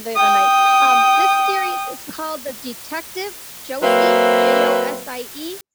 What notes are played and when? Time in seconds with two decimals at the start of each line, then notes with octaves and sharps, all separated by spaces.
0.15 G5 D#6
3.83 F#3 A#3 C4 B4 E5 F5